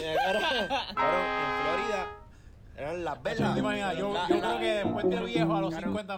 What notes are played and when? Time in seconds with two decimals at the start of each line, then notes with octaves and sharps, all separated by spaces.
0.15 G6
0.97 C4 G#4 D#5 A#5 E6
3.38 C#2
3.57 C4
4.30 F4
4.84 A#1
5.03 F#3
5.35 E3
5.85 G2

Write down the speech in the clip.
Eh, cabrón, cabrón, en Florida eran las imaginas, yo, La- yo la- creo que después de cabrón, viejo a los cabrón, 50